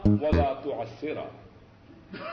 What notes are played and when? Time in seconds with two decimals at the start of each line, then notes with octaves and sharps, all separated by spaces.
0.05 G#2
0.32 E2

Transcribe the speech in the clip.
ولا تو